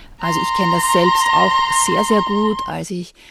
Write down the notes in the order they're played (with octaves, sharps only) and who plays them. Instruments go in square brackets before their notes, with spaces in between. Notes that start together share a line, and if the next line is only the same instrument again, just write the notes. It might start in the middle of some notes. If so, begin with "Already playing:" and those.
[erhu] A#5 [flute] C6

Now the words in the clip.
also ich kenne das selbst auch sehr, sehr gut. Als ich